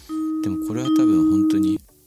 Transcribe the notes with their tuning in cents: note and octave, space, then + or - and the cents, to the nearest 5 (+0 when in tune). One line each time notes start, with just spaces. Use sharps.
D#4 +20
D#4 +15